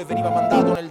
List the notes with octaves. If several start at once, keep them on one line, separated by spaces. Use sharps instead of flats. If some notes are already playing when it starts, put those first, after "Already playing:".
A2 F5
F5
E5
F3 A3 C#4 A4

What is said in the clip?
e veniva mandato nel